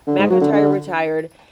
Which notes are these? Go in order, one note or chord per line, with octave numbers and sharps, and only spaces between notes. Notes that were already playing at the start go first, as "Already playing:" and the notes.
D3
G#2
F#3
D3
D3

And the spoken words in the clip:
McIntyre retired